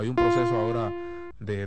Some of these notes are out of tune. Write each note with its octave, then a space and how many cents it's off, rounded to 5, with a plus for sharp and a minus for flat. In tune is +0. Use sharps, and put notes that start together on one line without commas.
F4 -10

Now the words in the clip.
hay un proceso ahora de,